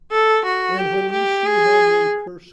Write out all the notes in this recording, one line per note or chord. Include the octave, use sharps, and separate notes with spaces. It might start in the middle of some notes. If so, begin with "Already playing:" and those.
A4
F#4
G4
G4
G#4